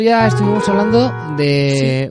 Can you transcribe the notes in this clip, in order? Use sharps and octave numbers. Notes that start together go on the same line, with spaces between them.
B2 F#4
G#4
C#4 A#4
B4
G#4
F#3 A#4
A#2